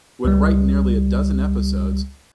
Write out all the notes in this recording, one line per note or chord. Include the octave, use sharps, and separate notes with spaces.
C#2 G3